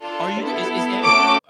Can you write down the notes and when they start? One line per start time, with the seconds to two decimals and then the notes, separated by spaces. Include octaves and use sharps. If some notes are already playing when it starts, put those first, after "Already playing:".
Already playing: D4 F4 A4
0.44 B3 E4 A4
1.03 A3 C#4 F#4 A4 D6